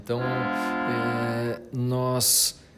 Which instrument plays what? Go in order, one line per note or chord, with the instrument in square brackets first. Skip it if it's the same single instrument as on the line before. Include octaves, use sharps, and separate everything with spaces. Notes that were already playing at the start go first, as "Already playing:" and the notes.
[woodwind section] F3 G#3 B3 D4 E4 F4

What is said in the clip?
Então, é, nós